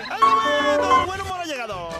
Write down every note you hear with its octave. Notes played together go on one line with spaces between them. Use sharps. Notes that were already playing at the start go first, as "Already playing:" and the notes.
C#6
D4
D4
B4
C6